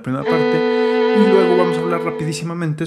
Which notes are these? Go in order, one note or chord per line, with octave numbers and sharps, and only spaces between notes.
B3 A4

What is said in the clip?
primera parte, y luego vamos a hablar rapidísimamente